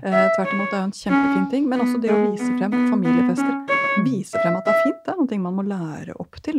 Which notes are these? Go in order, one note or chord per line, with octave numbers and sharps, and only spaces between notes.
E5
C#5
C#4
B3
G#3
B3
B3
B3
C#4
C#5
E5
E5